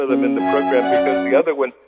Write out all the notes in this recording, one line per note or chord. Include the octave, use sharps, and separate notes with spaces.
C#3
F#2 E5 G#5
D5 F#5